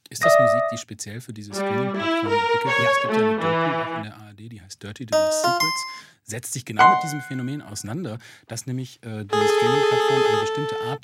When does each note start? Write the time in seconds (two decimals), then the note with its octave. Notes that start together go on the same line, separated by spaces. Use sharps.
0.22 D5 E5 D#6 A#6
1.54 G3
1.98 E4
2.28 A#4
2.68 C#5
3.10 A3
3.41 E3
5.13 D#4
5.44 F4
5.60 C6
6.79 F#5 C6
9.33 G#4 A4